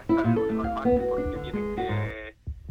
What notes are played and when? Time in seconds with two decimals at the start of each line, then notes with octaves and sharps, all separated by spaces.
0.09 E4
0.24 A#2
0.36 A4
0.50 A3
0.64 F5
0.85 B3
1.00 F#4
1.18 D4
1.36 D3
1.53 G#3
1.77 F#4
1.89 G#2